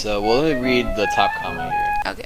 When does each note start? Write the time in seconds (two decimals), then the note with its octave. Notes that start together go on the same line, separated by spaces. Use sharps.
0.22 F#5
0.49 D#5
0.61 A2 G#3 C#4 E5
1.03 G#5
1.16 G#5
1.29 A5
1.43 E2 C#3 F#3 G#5
1.57 F#5
1.71 G#5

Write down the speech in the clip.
So well, let me read the top comment here. Okay.